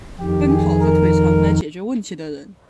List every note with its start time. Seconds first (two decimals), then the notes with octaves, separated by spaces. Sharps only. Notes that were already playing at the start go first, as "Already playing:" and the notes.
0.19 F2 D#3 G4
0.50 G#4
0.81 A#4